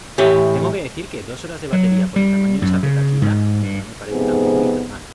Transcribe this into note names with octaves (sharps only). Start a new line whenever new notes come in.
A2 E3 G4 C#5
F#3
G3
F#2
C#3
G#2
G2
F2 G#2 C3 F3 B3 G#4